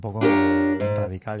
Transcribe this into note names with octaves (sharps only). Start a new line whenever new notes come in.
D4 F4 G4 A4 A#4 C#5
G#2